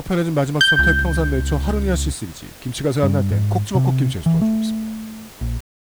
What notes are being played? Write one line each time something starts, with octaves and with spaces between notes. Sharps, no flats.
G6
C#2
G2
G#2
C3
E3
A3
A#1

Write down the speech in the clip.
편해진 마지막 선택 평산 네이처 하루니아 씨 시리즈 김치가 생각날 땐콕 집어 콕 김치에서 도와주고 있습니다.